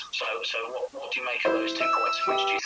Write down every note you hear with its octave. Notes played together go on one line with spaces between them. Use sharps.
E4 C5
E5 E6
G4 B4 E5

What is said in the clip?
So, so what, what do you make of those two points, and which do you